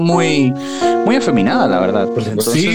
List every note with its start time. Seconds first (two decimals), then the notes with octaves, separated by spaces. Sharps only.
0.12 C#4 F#4
0.46 C#4
0.81 A#3 F4
1.49 C4
1.83 A#3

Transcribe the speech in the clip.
muy, muy afeminada, la verdad. Entonces, Sí.